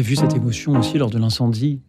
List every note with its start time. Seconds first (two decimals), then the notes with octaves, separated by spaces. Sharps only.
0.17 D#3 G#3 C4 D#4
0.74 D#3 G#3 C4 D#4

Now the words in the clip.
vu cette émotion aussi lors de l'incendie